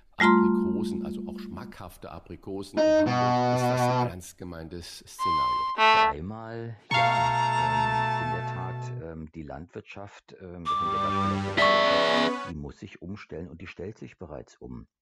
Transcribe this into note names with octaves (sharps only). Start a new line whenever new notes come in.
G3 A3 F4 A#5 C6
D#4
B2
C6
A3
B2 A3 F5 A5 A#5 C#6
G2 G3 D6
B3 C#4 G#4 B4 D5 E5 C#6 B6